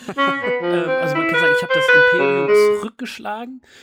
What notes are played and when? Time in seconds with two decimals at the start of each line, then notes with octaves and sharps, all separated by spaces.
0.18 C#4
0.42 B3
0.62 F3
0.86 C4
1.15 E4
1.34 B4
1.70 C5
1.88 B4
2.19 C#3
2.48 G#3